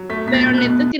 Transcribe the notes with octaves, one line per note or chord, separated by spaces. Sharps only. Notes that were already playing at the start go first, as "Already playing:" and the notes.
Already playing: F#3
A3 B6
B2 B6
A6
B2
F#6
B2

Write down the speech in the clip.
pero neta que